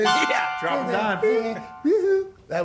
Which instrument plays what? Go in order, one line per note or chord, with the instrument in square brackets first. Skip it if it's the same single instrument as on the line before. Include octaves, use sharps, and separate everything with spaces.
[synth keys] F#5 A5 C6 D6 F6 F#6